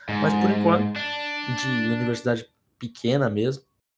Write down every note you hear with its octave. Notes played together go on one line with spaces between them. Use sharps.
G#2
D4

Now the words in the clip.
Mas por enquanto, de universidade pequena mesmo,